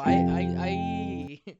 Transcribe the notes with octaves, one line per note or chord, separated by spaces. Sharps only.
F2 C3 F3 G5